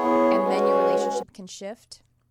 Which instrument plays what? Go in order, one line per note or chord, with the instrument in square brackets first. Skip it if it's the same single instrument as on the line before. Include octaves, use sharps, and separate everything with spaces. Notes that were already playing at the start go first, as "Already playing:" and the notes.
Already playing: [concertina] B3 E4 G#4 C#5
[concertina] G#3 C#4 F#4 [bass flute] B4